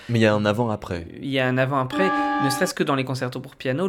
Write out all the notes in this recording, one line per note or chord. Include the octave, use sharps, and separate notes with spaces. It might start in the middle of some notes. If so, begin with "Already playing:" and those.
D4 D#4 G4 D5 G#5